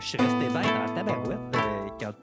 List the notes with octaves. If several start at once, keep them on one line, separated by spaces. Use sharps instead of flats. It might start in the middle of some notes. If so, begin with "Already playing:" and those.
Already playing: A4
A2 B3
A3 E4 A4
B2
A3 E4 G4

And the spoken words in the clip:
je suis resté bête en tabarouette quand